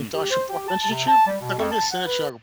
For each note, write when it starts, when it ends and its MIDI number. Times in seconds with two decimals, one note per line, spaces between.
0.13 0.26 67
0.30 0.42 72
0.48 0.63 67
0.67 0.86 81
0.90 1.05 48
1.07 1.23 81
1.26 1.35 55
1.41 1.57 47
1.58 1.69 41
1.71 1.83 81
1.91 2.00 78
2.05 2.25 71